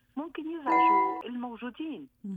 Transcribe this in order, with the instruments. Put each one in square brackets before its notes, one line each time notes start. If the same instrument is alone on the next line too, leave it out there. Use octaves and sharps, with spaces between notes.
[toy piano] E4 B4 F#5 [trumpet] B5